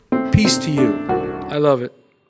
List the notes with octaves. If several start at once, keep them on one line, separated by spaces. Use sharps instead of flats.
A3 C4
C3 C4
A3 D4
C2 F#4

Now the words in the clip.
Peace to you. I love it.